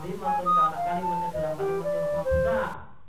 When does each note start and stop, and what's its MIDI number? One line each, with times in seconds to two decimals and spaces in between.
0.25 0.39 80
0.46 0.66 87
0.76 1.00 77
1.02 1.29 81
1.33 1.53 75
1.59 1.82 67
1.84 2.21 74
2.25 2.61 72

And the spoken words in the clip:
azimatun karena kalimatnya adalah kalimat yang sangat besar.